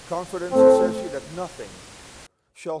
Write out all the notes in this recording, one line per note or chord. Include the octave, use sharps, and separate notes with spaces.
A2 A3 C4